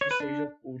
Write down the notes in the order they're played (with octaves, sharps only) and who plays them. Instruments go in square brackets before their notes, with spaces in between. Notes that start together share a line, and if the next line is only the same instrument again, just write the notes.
[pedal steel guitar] C#5
B4
D4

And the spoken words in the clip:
que seja o, o